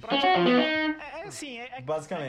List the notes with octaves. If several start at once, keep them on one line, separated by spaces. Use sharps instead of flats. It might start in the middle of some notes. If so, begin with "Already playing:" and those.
C#4
F#4
F3
B3
D#4